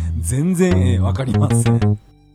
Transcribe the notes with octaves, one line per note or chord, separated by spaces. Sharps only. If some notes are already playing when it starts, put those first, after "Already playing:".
Already playing: E2
F#2
G#2
A#2
A#2
G#2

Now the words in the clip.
全然、えー、わかりません。